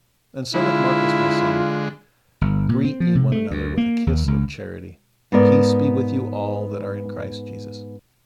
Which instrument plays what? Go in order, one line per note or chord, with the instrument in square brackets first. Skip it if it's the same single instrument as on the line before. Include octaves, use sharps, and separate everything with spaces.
[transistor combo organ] D3 G#3 [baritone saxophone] E4 [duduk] F4
[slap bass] G1
A#2
C4
F3
C3
A3
D2
A#3
D#2
C#2
[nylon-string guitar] G#2 B3 A#4 D5